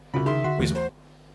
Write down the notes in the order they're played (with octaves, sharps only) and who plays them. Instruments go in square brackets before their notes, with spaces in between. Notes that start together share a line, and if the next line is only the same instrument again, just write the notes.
[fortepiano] C2 B5 [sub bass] C#3 [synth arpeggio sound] C#4 F4 F#4
[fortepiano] D#3 C6 [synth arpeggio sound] G#4 [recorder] E5
[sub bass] D3 [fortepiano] F#4 [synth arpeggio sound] C6
[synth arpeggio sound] D#2 E3 A3
[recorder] C5